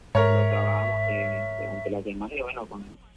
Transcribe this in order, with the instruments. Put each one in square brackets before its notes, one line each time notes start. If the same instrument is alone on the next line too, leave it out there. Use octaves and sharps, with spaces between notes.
[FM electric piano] G#2 [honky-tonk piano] A#4 C#5 [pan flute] E5